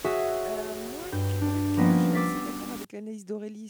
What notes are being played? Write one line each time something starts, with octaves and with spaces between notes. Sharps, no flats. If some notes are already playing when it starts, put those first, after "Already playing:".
F#4 G#4 C#5 E5 F#5 G#5
G2 G6
D4
F3 G3 A#3 B3 C#4
D6 E6 A6 B6 C7